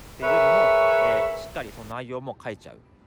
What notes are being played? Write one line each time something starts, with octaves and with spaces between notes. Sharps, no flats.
G#4 A#4 B4 C#5 E5